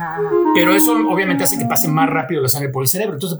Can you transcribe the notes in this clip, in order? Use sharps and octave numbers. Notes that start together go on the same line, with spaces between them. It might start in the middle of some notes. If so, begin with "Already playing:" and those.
G#4
F4
D#4
D#4
C#4
A#3
C4
C#4